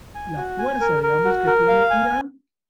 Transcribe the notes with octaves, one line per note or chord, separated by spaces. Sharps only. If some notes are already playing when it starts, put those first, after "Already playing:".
G#5
F#4
G#5
A#4
A#4
F#4
A#4
F5
G#5